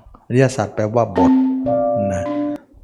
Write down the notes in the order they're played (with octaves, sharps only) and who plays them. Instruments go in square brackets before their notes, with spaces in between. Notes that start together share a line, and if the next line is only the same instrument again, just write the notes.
[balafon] C4 A5
[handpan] B2 D5 F5
[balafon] D4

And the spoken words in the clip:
อริยสัจแปลว่าบทนะ